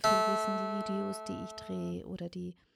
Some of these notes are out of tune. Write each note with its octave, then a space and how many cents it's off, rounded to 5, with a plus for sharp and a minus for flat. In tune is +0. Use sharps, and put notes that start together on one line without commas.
A3 -20